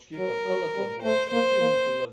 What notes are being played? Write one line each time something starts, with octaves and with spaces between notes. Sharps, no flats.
F#3 A#4
F#3
G3
A3 C5
A#3 C5
A#3